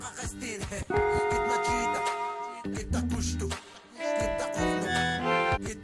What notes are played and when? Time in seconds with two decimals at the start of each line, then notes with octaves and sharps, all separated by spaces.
0.90 F#4 G#4 F5 A#5 D#6
2.90 E2 A#3 B3
3.97 D4 E4
4.55 F3 D#4 F#4 B4
4.86 E2 B2 F#5 G#6 A6
5.22 F4 G4 A4 C5 G5